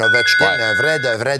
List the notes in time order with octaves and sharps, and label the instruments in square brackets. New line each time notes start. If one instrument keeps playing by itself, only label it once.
[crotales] F#6
C7
G#6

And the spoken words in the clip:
Ovechkin, un vrai, de vrai,